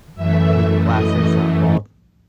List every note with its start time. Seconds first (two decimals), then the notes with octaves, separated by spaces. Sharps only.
0.15 F#2 E3 A3 E5
0.81 D#5